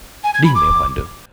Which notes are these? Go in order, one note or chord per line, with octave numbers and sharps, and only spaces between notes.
G#5
G#6
B5
D6